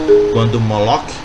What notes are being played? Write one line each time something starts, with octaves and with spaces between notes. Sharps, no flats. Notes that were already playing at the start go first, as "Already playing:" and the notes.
Already playing: D#3
G#4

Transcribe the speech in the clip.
quando Moloch